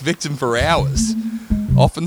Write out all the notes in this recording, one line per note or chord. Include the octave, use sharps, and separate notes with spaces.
C#3
A3 A#3
G#3
C3 F#3